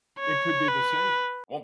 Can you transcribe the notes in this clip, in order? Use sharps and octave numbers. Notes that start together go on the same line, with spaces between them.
C#5
B4